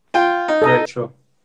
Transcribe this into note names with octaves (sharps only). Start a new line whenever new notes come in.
F4 G5
D#4
A4 D#5 A#5